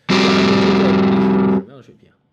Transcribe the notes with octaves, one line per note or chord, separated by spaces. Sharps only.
G3 C4 F#4 G4